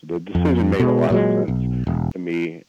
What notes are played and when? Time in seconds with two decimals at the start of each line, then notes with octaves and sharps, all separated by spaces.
0.35 F2
0.80 B2 G#3
1.10 A#2 F#3 G#3
1.48 B1
1.87 E1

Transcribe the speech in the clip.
The decision made a lot of sense to me.